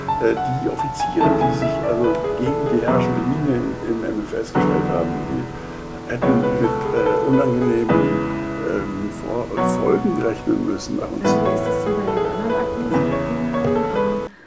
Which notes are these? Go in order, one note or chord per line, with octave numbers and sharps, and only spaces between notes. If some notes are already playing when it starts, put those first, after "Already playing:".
Already playing: F#2 C#3
A5
F#5
A5
G#5
D2 C#3 E3 A3 A5
G#5
E5
D5
B4
G#4
A4
G#4
E2 B2 F#3 B4
E2 D3 F#3 B3
C#2 B2 G#3 B3 C#5
B4
A4
G#4
B4
A4
B4
G#4
E2 C#3 E3 G#3 B4
B2 F#3 B3 C#5
A2 E3 B3 B4
C#5
B4
G#4
A4
G#4
A4
B4
E2 C#3 E3 B4
C#5
C#5
G#4
A4
B4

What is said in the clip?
äh, die Offiziere, die sich also gegen die herrschende Linie in, im MFS gestellt haben, die hätten mit äh, unangenehmen ähm, Vor Folgen rechnen müssen. Und wie ist das denn bei den anderen Akten, die Sie gefunden haben? Äh,